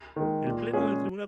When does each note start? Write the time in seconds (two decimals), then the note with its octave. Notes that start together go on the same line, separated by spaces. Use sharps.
0.16 D#3 G#3
0.46 A#2
0.73 G#3 C#4 G#4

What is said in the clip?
El Pleno del Tribunal